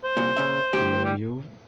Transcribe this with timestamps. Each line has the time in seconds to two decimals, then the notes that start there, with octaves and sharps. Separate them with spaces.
0.04 C5
0.17 C2 A#2
0.36 A#2 C#3 E5
0.73 D2 A2 G4
1.04 G3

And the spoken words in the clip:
E aí eu